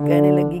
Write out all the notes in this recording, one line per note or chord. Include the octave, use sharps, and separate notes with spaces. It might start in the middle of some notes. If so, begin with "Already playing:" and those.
Already playing: D3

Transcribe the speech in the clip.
कहने लगी